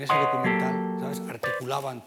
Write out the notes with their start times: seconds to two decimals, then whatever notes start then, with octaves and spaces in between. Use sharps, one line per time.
0.09 B4 C#5 D#5 F#5 C6
0.44 F#3 A#3 G4 A4
1.43 B4 C5 D5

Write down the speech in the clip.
ese documental ¿sabes? articulaban